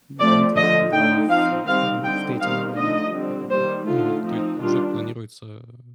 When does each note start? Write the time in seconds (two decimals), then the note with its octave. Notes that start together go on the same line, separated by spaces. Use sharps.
0.19 F3 A3 C4 D5
0.56 D3 F3 A3 D#5
0.93 D3 A3 D#4 G5
1.30 F3 C4 D#4 F5
1.66 D#3 G3 C4 D#4 F5
2.03 D3 G3 C4 D#4 G5
2.40 D#3 G3 C4 D#4 F5
2.77 D3 F3 A3 D#4 D#5
3.13 D3 G3 C4
3.50 D#3 G3 A#3 C5
3.87 D3 A3 D#4 F4
4.23 F3 C4 D#4
4.60 D#3 G3 D4 F4